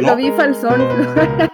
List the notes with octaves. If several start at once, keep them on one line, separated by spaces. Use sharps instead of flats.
G#3 A#4
B2 B4
C5
B4
C#2 A#4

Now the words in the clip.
Lo vi falsón.